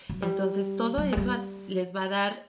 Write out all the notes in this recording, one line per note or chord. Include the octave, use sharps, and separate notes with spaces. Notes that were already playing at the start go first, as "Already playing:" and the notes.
F#3
G3
F#3
G#3
G3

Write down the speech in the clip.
Entonces, todo eso les va a dar...